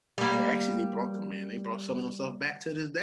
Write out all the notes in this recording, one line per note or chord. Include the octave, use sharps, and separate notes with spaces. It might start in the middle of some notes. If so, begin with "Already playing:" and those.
G3 A#3